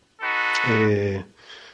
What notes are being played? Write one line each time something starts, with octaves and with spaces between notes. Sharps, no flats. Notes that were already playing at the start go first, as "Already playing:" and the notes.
D#4 F#4 A4 B4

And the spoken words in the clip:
Eh,